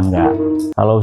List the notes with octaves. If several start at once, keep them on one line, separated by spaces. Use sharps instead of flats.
E4
A#4
D#4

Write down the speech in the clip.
enggak. Kalau